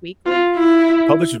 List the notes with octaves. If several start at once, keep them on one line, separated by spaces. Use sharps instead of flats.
F4
E4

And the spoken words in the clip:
Weekly? Publishers